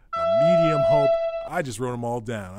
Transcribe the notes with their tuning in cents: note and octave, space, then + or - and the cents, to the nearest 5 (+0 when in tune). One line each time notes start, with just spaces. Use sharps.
E5 +15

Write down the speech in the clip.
a medium hope. I just wrote them all down.